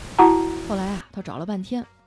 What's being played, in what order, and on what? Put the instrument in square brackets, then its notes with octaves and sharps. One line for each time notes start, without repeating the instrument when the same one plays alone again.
[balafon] E4 F#4 F#5 A5 A#5